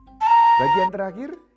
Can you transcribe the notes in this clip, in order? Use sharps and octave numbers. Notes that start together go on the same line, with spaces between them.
A5
A#5